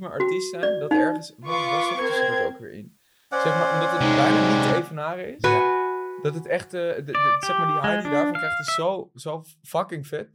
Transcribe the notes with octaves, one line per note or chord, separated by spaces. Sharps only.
F#4
D5
D#4
F4 B4 C#6 D6
C4 A#4 G#6
C#4 C5 D5 F#5
C3 G#3 D#4 C5
F#4 B4 G#5
D5
G4
G#3
D4
F5
E5